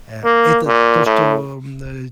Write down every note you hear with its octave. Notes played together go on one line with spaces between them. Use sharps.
A#3
A#2
A2